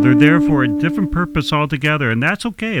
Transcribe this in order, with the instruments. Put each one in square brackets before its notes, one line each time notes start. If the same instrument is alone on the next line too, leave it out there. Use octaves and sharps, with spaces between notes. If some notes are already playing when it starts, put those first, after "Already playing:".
Already playing: [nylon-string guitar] D4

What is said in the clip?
They're there for a different purpose altogether, and that's okay.